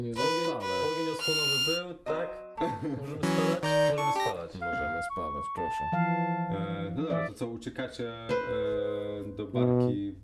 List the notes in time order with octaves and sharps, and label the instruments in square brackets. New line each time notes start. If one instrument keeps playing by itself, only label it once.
[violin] B4
B4
F6
[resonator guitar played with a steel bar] F#3 C4 D#5
A3
[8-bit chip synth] E3 F#3 C#4
[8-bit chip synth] D#3 A#5 G6 [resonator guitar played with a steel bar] D5
[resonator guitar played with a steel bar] D4 E4 [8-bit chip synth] C#6
[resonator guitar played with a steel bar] A3 [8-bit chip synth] G4 A#6
[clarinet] F5
C#6
A5
[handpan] E3 F3 F5
[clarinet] E3 [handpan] D5 E5
[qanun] B4 C5
[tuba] B2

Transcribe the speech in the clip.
nie Ogień, zostanę. ogień osłonowy był, tak? Możemy spadać? Możemy spadać. Możemy spadać, proszę. E, no dobra, to co, uciekacie e, do barki